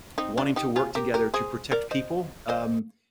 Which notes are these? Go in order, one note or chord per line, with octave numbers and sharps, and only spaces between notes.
C4 D#4
D4 F4
D#4 G4
F4 G#4
G4 A#4
G4 A#4
G#4 C5
A#4 D5
C5 D#5
C5 D#5